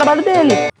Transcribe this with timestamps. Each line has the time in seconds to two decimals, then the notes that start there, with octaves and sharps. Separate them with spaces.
0.03 D3
0.34 C3
0.50 D3